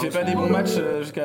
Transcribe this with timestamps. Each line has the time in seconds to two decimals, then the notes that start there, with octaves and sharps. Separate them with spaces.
0.22 G2 F#5
0.41 B4
0.49 F#3 A3 A4
0.76 B4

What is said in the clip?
fait pas des bons matchs jusqu'à